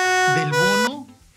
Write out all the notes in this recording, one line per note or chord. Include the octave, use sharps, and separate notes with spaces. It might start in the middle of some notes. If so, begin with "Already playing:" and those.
Already playing: F#4
B4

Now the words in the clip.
del bono